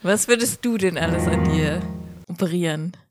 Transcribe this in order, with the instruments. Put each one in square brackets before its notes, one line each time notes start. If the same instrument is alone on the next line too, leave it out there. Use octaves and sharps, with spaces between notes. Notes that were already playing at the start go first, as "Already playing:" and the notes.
[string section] E2 G#2 D#3 F3 F#3